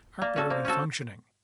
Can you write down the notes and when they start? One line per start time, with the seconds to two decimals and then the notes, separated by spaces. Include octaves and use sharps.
0.22 A#3 D5
0.36 C#4 F#4 A4
0.50 A#3 C5
0.65 C#4 F#4 A4